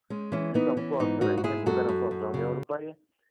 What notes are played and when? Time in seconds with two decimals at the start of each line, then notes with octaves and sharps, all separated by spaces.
0.10 G#3 C#4
0.32 E3 C#4
0.54 E3 B3 D#4
0.77 E3 C#4
0.99 G#2 B3 D#4
1.21 G#2 D#4 F#4
1.37 F#4
1.44 G#3 E4 G#4
1.66 F#2 F#4 A4
1.89 F#2
2.11 F#2
2.34 C#3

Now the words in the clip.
que estão contra, sempre tiveram contra a União Europeia,